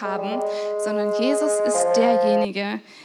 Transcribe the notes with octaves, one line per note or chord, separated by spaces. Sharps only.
G#3
G3
G#3
F3